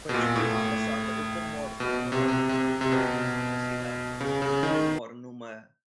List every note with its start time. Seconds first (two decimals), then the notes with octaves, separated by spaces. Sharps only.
0.09 B2
0.14 A#2
0.36 A2
1.80 B2
2.12 C3
2.28 C3
2.49 C3
2.81 C3
2.92 B2
4.21 C#3
4.42 C#3
4.63 D#3